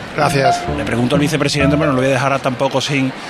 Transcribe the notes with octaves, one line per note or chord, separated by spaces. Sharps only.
F2 E3 F5
F5
D2 D3
F2 E3
E2 E3 E5
D5